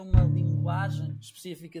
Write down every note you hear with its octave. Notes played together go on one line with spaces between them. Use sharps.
A2 D3